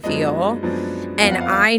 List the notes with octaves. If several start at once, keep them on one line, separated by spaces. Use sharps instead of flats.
F#2 F3 G#3 B3 D4 D#5
F#2 F3 G#3 B3 D4
F2 F3 B3 F5
F#5
F5
F5